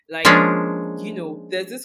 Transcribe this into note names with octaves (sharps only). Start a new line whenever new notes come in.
F3 G#3 A#3 C#4 D4